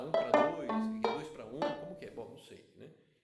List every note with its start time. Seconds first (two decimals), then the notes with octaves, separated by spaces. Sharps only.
0.14 E5
0.34 D4
0.69 A3
1.04 A#4
1.62 D4